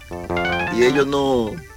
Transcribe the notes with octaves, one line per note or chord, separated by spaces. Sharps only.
F2
F2
F5
F#5
F3 G5
G#5
F3 A5
A5
D3
G#5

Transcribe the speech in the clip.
Y ellos no,